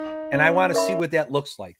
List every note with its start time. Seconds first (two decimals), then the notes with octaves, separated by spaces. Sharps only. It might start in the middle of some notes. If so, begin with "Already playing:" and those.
Already playing: D#4
0.33 C#4
0.74 A#4 E5 B5